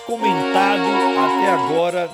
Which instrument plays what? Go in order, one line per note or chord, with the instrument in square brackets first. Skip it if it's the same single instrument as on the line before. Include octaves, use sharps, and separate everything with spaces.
[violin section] C#4 F#4 A#4 [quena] A#5
[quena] G#5
A#5
B5
A#5
C6
B5
A#5
B5